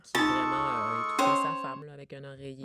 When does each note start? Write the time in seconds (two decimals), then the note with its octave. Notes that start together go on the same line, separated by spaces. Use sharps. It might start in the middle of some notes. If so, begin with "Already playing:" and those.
0.15 G#3 D#4 F4 A4 A5 C#6
1.19 C#4 C5 C#5